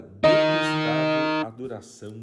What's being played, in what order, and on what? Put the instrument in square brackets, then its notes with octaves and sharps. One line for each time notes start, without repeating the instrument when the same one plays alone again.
[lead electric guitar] D#4 A#4 [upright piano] D#5